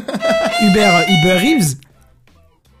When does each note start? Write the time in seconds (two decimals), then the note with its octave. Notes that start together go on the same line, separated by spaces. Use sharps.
0.21 E5
0.51 F5
0.79 F5
1.09 F#5